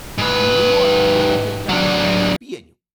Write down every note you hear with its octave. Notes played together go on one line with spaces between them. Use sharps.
G#2 B4
F#3 D4